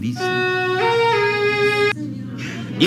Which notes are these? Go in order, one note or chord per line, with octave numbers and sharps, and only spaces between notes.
F#4
A#4
G#4